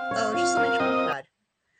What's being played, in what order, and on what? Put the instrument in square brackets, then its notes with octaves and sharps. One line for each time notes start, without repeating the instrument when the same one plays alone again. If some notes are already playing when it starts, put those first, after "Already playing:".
Already playing: [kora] C4 [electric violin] F5
[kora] C#5
[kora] F4 [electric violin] F5
[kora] A#4
[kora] C4 [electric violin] D#5